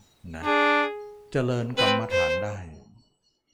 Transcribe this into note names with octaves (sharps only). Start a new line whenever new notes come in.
D4 G#4
C4 B4
C5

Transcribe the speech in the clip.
นะเจริญกรรมฐานได้